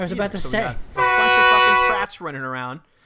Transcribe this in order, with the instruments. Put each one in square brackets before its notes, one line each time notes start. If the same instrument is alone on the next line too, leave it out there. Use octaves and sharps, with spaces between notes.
[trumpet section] F#4 B4